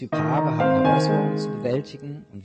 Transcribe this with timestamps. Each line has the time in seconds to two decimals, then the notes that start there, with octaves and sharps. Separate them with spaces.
0.12 D#3 D#5
0.36 D#3 A#5
0.60 C4 F5
0.84 D#3 G#5
1.08 G#3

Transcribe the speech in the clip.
wie Paare haben Herausforderungen zu bewältigen und